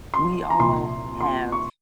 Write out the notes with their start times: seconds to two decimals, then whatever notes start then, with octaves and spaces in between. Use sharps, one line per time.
0.14 C6
0.50 A#5
0.59 C2 A#2 F3 C6
1.21 C6
1.52 C#6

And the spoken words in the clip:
we all have